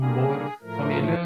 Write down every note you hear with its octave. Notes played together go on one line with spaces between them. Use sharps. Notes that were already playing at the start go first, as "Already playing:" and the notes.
Already playing: D3 G3 A#3 G#4
A2 F3 A3 A#4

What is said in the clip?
vår familie.